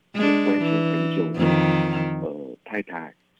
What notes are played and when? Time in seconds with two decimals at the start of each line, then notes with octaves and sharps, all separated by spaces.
0.15 G#3 D4
0.62 E3
1.35 F2 D#3